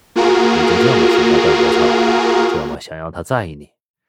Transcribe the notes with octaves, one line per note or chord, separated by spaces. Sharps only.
A#3 F4 F#4 G#4 A#4